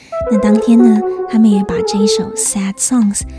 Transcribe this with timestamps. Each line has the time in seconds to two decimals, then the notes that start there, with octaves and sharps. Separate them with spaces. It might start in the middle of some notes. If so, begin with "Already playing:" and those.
0.12 E5
0.27 B4
0.34 C5
0.48 G#4
0.57 A4
0.79 F#4
1.02 F#4
1.19 F#4
1.52 G#4
1.69 A#4
1.77 A4
1.85 G#4
1.94 A4